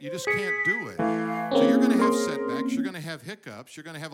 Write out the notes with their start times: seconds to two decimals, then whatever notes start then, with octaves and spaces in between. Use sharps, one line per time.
0.04 C5
0.27 G#4 B6 C#7
0.99 E3 A3 F5
1.51 A#3 C4 C#4 G#4
1.99 A#4 C6